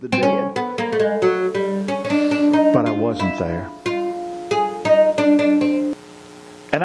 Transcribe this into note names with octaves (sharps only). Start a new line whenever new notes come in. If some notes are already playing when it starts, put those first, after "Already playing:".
C4
C#4
B3
A#3
A3
G#3
F#3
G3
C#4
C#4
D4
D4
D#4
F4
E4
F4
G#4
D#4
D4
D4
C4